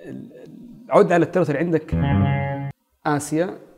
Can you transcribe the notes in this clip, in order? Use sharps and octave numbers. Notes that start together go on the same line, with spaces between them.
E2
C#3
G2
C#3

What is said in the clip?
عود على ال territory عندك آسيا